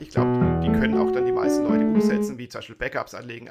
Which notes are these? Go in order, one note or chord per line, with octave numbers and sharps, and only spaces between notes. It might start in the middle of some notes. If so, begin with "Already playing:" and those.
B2
E2
A3
F#4
F#4
D4
A3
G#3